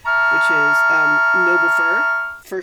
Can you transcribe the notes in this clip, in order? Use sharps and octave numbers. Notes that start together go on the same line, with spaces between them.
E5 A5 A#5 C#6 F6